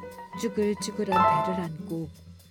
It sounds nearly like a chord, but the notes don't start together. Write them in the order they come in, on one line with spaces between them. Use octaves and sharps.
A5 E6 C6 E5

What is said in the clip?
쭈글쭈글한 배를 안고